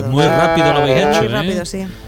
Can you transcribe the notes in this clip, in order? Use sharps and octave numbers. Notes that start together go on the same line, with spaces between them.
D3
E3
E3
D3
C3
D3
E3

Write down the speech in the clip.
Pues muy sí. rápido lo habéis Pero hecho, muy ¿eh? rápido, sí.